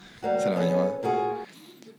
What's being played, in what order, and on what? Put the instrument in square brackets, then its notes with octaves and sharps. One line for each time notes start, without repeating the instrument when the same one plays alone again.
[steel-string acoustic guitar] G3 A#3 F#4
B3 C#4 F4 G#4 A4
A#3 F4 F#4 G#4